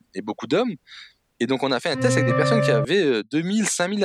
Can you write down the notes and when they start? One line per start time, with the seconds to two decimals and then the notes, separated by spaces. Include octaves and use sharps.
1.93 B2 C4
2.29 C#3 D5